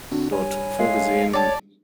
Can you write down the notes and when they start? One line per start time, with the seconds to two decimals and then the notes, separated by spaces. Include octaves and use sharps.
0.11 D3 C4 D4 F#4
0.32 G2 C#5 G#5
0.79 G#3 A3 F5
1.33 C#5 D5 A5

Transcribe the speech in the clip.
dort vorgesehen,